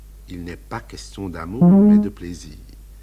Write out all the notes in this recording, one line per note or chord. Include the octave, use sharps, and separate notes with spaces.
F3
G3
G#3